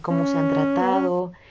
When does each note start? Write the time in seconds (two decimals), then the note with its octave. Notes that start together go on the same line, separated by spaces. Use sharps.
0.10 C#4
0.81 B3
0.93 C#4